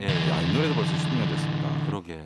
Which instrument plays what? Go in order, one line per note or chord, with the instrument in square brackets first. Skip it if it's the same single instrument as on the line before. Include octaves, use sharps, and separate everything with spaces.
[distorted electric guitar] D3 E3